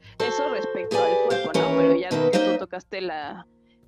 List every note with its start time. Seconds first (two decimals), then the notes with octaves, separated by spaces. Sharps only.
0.19 F#4 A4 C5 A5
0.91 G4 G#4 B4 D5 G#5
1.30 G4 C5 F5
1.54 D#2 E3 C#4 A#4 B4 C#5
2.11 B2 D#3 A#3 B3 E5
2.33 F#3 A#3 D#4 C5 D#5 E5